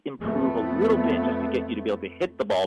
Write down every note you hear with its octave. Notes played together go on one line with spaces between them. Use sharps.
F2 A3 B3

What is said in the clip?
improve a little bit just to get you to be able to hit the ball